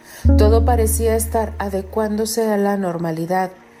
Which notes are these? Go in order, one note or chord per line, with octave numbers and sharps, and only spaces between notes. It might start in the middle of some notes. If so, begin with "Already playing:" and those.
D#2 C#4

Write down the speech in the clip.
Todo parecía estar adecuándose a la normalidad.